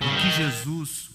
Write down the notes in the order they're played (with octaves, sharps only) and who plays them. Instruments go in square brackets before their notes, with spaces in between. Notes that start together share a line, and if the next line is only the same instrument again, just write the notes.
[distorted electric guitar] C#3
G2
D#3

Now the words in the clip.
o que Jesus